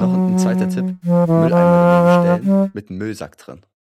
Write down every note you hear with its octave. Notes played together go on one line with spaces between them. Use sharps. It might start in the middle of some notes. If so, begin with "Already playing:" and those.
Already playing: F#3
F3
E3
F3
G3